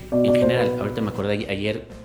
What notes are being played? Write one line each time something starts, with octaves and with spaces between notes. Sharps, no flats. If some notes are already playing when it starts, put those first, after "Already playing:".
B2 D5
D5
C5
B4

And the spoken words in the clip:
en general. Ahorita me acordé ayer